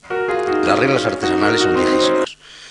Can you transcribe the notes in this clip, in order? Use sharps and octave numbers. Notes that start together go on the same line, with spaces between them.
F#4 A#4
F4 G#4
D#4 F#4
C#4 F4
C#4
C#4 F4
D#4 F#4
F#4 A#4
D#4 F#4
C4 D#4
C4
C#4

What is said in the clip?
Las reglas artesanales son viejísimas.